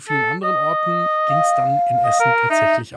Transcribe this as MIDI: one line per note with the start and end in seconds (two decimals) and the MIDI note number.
0.09 0.33 69
0.44 1.64 75
1.30 2.32 77
2.05 2.19 75
2.20 2.50 70
2.50 2.76 63
2.50 2.76 76